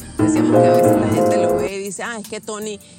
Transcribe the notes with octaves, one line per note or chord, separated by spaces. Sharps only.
A2 D#4
A#2
A#2
B2 G#4 C5 F5
A#2
A2 D#4
G#2
A2
G#4 C5 F5
G#4